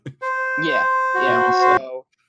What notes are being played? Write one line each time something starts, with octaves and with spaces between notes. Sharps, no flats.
C5
C5
F#4
C5